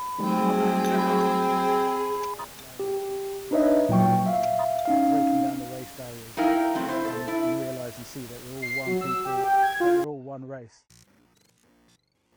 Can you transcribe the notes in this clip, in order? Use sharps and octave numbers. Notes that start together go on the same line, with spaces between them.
F#3 G3 A3 C4 D#4 G#4 G#5
G4
D4 D#4 B4 C#5 D#5 E5
A#2 F#3 G5 C#6
E5 F5
C#4 D#4 F5
D#4 E4 A#4 F5 G5
F#3 A3 C4
E4 C5
A4
E4
C7
F#3
E6
G4
G5
G#6
F4